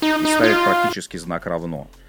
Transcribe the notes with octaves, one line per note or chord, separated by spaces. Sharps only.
D#4
D#4
F4